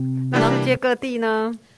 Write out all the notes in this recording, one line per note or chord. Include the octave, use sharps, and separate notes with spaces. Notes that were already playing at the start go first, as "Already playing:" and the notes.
Already playing: C3
E3 G3 A#3 D4 G4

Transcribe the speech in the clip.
那世界各地呢？